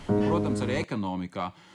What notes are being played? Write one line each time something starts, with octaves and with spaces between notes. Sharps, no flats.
G#2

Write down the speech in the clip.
un, protams, arī ekonomikā.